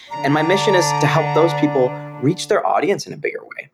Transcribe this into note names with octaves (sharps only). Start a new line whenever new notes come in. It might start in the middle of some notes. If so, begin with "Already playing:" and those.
D3 D4 A#5